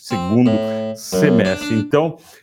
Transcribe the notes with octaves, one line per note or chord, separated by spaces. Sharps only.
C4
A2
F#2
D4
D4